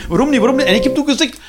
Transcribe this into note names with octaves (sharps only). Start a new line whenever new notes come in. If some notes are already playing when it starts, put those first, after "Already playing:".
Already playing: D2 F3
C2 C3 G3 C5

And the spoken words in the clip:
Waarom niet, waarom niet? En ik heb toen gezegd...